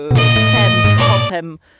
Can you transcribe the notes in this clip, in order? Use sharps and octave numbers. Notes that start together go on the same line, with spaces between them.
B2
A#2 D#5
A2
A#2
A2
G#2
A#2 D5